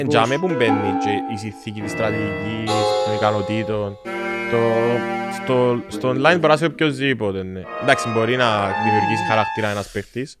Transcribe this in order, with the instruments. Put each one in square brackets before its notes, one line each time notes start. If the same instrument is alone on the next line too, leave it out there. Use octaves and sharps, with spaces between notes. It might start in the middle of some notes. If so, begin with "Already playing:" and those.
[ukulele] E4
E4 B4
C#4 A4 G5 G#5
[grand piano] F2 A#2 [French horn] D#3 [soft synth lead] D4 [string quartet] E5
[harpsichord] F#4 G#4 A4 C5 A#5
[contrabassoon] A#2 [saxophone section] G3
[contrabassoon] G#2
[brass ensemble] E2 A#2 A3 C#5 D#5
D3 F3 G#3 B3 D4
G#5 A5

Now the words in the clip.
είναι τζάμε που μπαίνει και η συνθήκη της στρατηγικής, των ικανοτήτων το, στο, στο online μπορεί να είσαι οποιοςδήποτε, ναι. Εντάξει, μπορεί να δημιουργήσει χαρακτήρα ένας παίχτης.